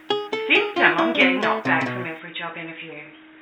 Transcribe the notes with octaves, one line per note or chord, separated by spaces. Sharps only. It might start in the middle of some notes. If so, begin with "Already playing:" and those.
G#4
A4
G#4
F4
E4
D4
C4
A3
C3
C3
B2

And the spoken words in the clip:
symptom. I'm getting knocked back from every job interview.